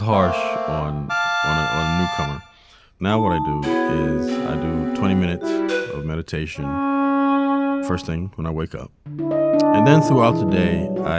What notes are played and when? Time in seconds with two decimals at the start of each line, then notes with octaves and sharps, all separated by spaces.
0.10 A3 A#3 C4
1.10 F5 A5 D6 F6
3.08 D#4 A5 A#5
3.63 B3 E4 F#4 G#4 C#5
4.28 C4
5.41 G3 E4 F#4
5.69 B4
6.60 C#4
9.06 D3
9.19 E4
9.31 D#5
9.53 D4
9.78 A#2
9.91 G#4
10.05 E4
10.32 E3
10.48 G3
10.63 F#3
10.96 F#4